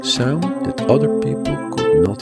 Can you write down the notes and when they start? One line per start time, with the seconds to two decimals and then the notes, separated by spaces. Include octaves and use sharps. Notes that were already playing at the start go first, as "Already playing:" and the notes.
0.16 D#2
0.42 C#4
0.78 A3
1.45 E4
1.78 A4